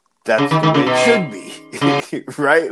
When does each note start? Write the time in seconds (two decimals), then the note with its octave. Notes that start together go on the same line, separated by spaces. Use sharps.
0.38 C#3
0.51 D#3
0.63 D#3
0.74 C#3
0.86 B2
1.81 C#3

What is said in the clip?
that's the way it should be, right?